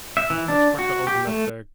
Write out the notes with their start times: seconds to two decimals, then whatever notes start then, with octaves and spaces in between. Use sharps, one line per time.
0.17 E5
0.30 E3
0.48 D4
0.79 F#4
1.07 G4
1.27 A3